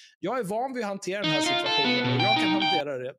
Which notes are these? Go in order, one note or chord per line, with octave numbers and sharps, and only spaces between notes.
D#4
F4
A4
B3
B2
G5
D#4
G5